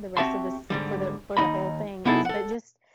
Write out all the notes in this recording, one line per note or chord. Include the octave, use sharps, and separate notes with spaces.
C4 F#4 G4 E5 A5 C6
G#2 D3 G3
D#2 D#4 D#5 B5
C3 B3 D#4 E4 G#4 A4
A4 F#5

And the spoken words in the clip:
the rest of this for the for the whole thing is but just